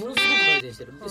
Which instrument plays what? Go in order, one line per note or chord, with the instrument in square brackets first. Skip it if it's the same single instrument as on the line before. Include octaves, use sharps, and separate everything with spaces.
[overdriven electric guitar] G4